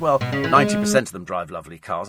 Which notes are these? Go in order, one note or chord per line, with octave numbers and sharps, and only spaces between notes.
B2
C#3
E3
G#3